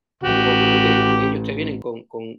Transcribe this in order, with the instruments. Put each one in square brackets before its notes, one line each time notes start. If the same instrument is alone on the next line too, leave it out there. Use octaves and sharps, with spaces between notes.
[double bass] A1 [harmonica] F#4 G4